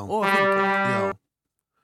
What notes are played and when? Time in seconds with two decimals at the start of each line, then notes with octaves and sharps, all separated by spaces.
0.22 G3
0.57 G3